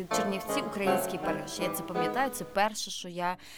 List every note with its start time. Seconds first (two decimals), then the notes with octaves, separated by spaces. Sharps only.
0.09 A#2 F3 A3 D4 F4
0.47 G#2 D#3 G#3 C#4
0.84 C#3 F#3 A3 C4 F4
1.20 D#3 G3 C4 E4
1.57 G#2 E3 G3
1.94 D#3 G#3 B3